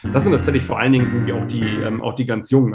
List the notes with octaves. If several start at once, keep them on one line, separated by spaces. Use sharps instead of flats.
G2 A#2
G2
F2
G2 A#2
G#2 C3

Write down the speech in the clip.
Das sind tatsächlich vor allen Dingen irgendwie auch die, ähm, auch die ganz Jungen.